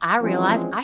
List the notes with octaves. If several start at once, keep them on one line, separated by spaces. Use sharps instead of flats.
E3 F3 G#3 C4 C#4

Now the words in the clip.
I realize I